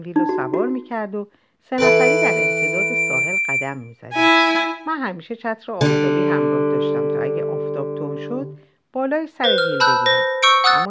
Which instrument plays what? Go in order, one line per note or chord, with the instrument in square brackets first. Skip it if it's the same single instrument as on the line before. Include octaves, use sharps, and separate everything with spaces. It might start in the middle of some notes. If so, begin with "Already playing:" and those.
[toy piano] D#4
F#4
F#4
[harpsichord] E3 A4 B4 [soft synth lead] D7
[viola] E4 G#5
[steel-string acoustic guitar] D3 G3
[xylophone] B4 C5
F6
A5 B5 E6 F#6 G6
C5 A#6
C#6 E6 G6 C#7 D7
F#5 D#6 E6 F#6 A6